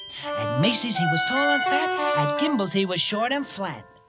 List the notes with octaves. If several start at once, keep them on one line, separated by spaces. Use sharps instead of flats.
D4
F#5
F#4
D4